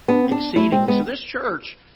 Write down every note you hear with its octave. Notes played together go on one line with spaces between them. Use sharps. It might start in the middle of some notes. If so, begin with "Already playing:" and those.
B3 D4
C4
D4
A3 E4
G#3 C4
G#3 B3